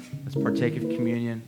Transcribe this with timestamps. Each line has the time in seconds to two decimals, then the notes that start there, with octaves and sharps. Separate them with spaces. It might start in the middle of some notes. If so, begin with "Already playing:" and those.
0.13 C#3
0.36 G#3 C#4 E4 A#4
0.58 D#3
0.81 A#3 E4 B4